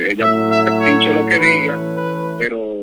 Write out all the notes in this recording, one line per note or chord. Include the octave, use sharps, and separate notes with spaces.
A2 F#3 C#4 E5
E5
C#5
E3 A3 C#4 B4
B4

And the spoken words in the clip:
ella pinche lo que diga, pero